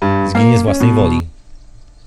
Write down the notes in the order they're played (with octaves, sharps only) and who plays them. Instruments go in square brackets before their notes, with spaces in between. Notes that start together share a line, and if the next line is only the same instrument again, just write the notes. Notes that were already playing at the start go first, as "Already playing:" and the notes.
[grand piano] G2
A#3
C#4
B2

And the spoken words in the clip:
zginie z własnej woli.